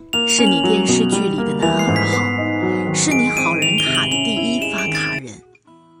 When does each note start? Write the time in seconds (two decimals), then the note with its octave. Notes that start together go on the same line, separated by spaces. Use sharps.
0.13 A#3 F7
0.30 F7
0.39 C#4
0.47 F#7
0.64 F#3
0.88 B2
1.12 G3
1.38 A#3
1.62 E3 F7
1.79 C7
1.88 G#2
1.96 B6
2.12 B3 C7
2.38 D#4
2.62 F#3
2.87 D#3
3.11 G#3 D7
3.37 C4 D#7
3.62 D#3 F7
3.78 G7
3.86 C3
3.95 F#7
4.11 C#4 F7
4.36 E4
4.62 G#3 E7
4.78 D7
4.86 D#3
4.95 A6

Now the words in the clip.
是你电视剧里的男二号，是你好人卡的第一发卡人。